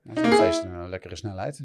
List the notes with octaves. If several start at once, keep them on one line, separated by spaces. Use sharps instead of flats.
D#4
A#3
G#4
E4